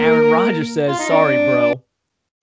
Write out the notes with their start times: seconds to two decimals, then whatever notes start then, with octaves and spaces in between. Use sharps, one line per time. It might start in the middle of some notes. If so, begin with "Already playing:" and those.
Already playing: A#3 A#4
0.88 F4
0.99 D#4
1.09 C4 D4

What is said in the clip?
Aaron Rodgers says, "Sorry, bro,"